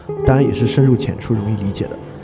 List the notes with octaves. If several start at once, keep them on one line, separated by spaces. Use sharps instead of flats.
D#3 G#4
G4
G#4
A#3 C#4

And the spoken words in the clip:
当然也是深入浅出、容易理解的，